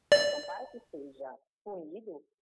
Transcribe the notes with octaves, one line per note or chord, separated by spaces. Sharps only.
D5